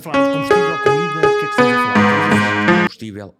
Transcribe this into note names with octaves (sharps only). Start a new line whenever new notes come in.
C#4
G#4
G#4
G#4
B3
G#2
G#2
F3